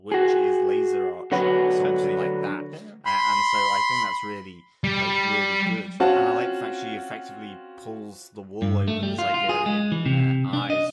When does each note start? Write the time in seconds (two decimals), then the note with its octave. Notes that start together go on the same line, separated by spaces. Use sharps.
0.12 F#4 G#4
1.32 D3 F#3 F#4 B4
3.05 B5 C6
4.84 G3
6.00 C4 C#4 F4 F#4 F#5 A5
8.62 G2
8.88 A3
9.03 G3
9.19 F4
9.34 F4
9.49 G#4
9.66 G#3
9.92 E3
10.06 C3
10.53 D4
10.70 D#5